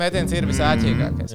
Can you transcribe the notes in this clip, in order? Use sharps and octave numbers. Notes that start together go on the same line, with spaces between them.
C#2 C#3 F#3
F1 C2 G2
D#3
D#1 G#1 F2 A#3
F1 C#2 D3 A#3
F2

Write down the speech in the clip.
metiens ir visāķīgākais.